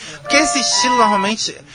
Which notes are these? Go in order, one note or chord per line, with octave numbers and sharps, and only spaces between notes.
D5 F5
G#5 B5